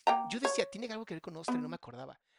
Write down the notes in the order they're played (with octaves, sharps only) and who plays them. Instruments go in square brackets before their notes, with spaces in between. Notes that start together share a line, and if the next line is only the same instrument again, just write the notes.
[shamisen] A#3 G5 A#5
C#5
B3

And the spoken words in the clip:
Yo decía, tiene algo que ver con ostra y no me acordaba.